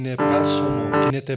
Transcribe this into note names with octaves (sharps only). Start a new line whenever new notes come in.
G2 D3 G3
D3 G3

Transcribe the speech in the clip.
n'est pas son monde, qui n'était